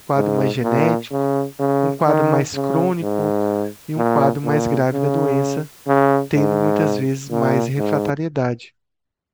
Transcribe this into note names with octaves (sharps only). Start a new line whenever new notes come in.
G#2
A#2
C#3
C#3
D#3
C#3
G#2
A#2
A#2
C#3
C#3
G#2
A#2
G#2